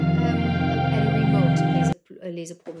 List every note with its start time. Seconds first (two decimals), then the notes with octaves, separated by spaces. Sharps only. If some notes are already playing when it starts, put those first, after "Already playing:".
Already playing: F2 C3 D#3 F5
0.27 G5